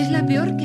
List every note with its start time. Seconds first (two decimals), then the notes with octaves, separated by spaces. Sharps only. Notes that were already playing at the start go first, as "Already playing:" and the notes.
Already playing: C#3 C#4 F#5
0.12 B2
0.34 G#3